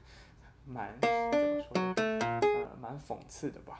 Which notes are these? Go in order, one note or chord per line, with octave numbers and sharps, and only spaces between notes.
A#3
D4
F#3
A3
A#2
G#4